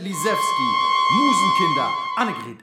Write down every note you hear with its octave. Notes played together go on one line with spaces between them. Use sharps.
C6 C#6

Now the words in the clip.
Lisewski. Musenkinder, Annegret,